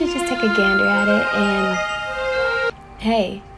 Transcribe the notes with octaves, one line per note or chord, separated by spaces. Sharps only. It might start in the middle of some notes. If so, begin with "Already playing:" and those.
Already playing: F4
F7
F6
F6
F6
F6
C5 F7
F7
D#5 G#5
G#5
F7
F7
D#5 C7
F7
C5 D#6
D#6
A#4 F6
F6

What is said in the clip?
you just take a gander at it and hey,